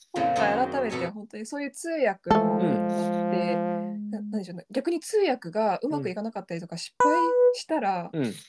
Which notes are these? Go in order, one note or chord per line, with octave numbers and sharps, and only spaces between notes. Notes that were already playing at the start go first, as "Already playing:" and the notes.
F2 A#2 C#3 F3 A#3 C4
F#2 D#3 F#3 C4 D#4 F#4
F2 B2 A4 C#5 G#5
F3 G#3 A3 A4
B4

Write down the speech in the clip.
今回改めて本当にそういう通訳のうん場って、ななんでしょうね逆に通訳がうまくいかなかったりとか失敗したら、うん、い